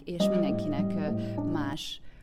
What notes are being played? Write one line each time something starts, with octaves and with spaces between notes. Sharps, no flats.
G3 D#5
A2
G3
A2
D4